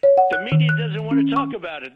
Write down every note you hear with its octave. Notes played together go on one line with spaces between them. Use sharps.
C#5
F#5
F#6
D#3
F#6
C#4
C#6